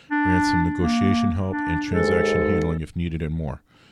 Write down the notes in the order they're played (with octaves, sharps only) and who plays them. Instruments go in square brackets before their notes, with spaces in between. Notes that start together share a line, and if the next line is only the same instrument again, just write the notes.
[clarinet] D4
A#3
D4
[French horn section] D#2 G#2 G#3 [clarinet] A4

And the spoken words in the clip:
ransom negotiation help, and transaction handling if needed, and more.